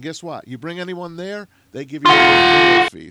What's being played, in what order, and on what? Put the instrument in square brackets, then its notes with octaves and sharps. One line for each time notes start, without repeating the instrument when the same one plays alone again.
[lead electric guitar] F4 F#5